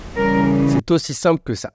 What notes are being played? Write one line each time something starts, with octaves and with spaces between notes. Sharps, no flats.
C#3 E3 G3 C#4 A#4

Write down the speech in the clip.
c'est aussi simple que ça.